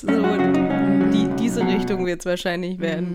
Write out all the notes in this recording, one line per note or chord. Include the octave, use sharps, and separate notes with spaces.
F#2 C#4
F#4
C#3 F#4
F#3
D#4
C#2 C#4
C#3 F#3
B1
B2 F#3